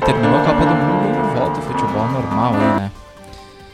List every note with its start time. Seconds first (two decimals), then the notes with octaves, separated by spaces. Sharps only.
0.02 D2 A4 C5
0.23 A#3 D4
0.31 D2
0.45 A#3 D4
0.59 D3
0.66 A#3 D4
0.88 F3
1.17 D2
1.45 D2
1.74 F2
2.03 F2
2.31 F2
2.54 D4
2.60 C4 E4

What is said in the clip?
Terminou a Copa do Mundo e aí volta o futebol normal aí, né?